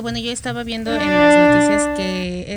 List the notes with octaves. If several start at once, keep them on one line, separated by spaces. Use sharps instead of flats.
D4